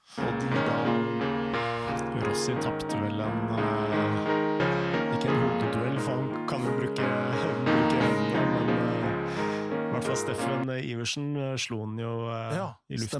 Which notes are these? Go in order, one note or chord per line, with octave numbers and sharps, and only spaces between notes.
C#2 C#3 A#3
G#2 D#3 C#4
C#3 A#3 F4
D#2 C#3 A#3
A#2 A#3 F4 A#4
D#2 C#3 A#3 F4
D#2 C#3 A#3 F4 G#4
G#2 D#3 C#4 A#4
C#3 A#3 D#4
C#2 C#3 F3 A#3
C#2 C#3 G#3 D#4
G#2 D#3 G#3
D#3 G#3 D#4 A#4
C#2 C#3 F3 C#4
D#3 A#3 C#4 A#4
F2 F3 A#3 F4 G#4
A#2 G#3 C#4
G#2 G#3 D#4 A#4
D#3 A#3 F4
C#3 G#3 C#4 A#4
G#2 G#3 C#4
G#2 G#3 C#4 A#4
F2 D#3 A#3 D#4
C#3 G#3 D#4 A#4
D#2 C#3 F3 G#3 D#4
C#3 F3 A#3 D#4
C#2 C#3 F3 G#3
G#2 D#3 G#3 D#4 A#4
D#3 A#3 C#4 A#4
G#2 G#3 F4 A#4
A#2 A#3 C#4 F4